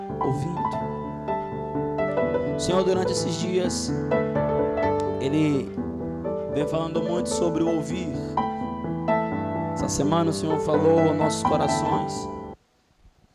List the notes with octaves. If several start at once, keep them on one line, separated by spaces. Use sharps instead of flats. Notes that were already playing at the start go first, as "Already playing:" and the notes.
Already playing: G3 G5
D2
G5 B5
D3
A3 A5
B5
E5 A5
D2
D3
G3 E5 A5
D2
D3
G3 E5
D5
B4 E5
E2
B4
D3
G3 A4
A2
B4
E3
A3
E2
D3
A3 B4 E5
D2 A4 D5
A4
D3 B4
E5
G2 A4 D5
G3
G3
G3
E2
E3
G3 A4 D5
D2 D5
B4
D3
A3 B4
D5
B4
E2
A4 D5
E3
A3 B4 E5
E2
D3
A3 G5 B5
E2
E3
A3 E5 A5
G2
E3
G2
G3
G3
G3 A4
G2 B4
E3 B4 E5
A3 E5 A5
E2 G5 B5
G5
D3 E5 A5
A5
G3 G5 B5
D2